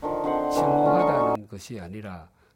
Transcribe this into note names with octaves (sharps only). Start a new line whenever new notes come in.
D3 D#3 F3
D3 C4 C5 F#5
B2 D3 E3 F#3
F3 A3 C#4 F4
D#4 F4 A5 C#6
F#3